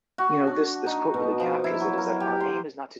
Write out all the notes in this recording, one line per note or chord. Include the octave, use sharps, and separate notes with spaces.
F#4
D4
D#4
B2
F3
E4
F#3
A#4
G4
C6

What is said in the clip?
you know this this quote really captures it: is that our aim is not to